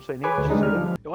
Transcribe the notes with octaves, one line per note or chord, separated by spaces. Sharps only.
G#4 B4 C#5 G#5 D6
D2
G3 G#3 D4 D#4
F6
F3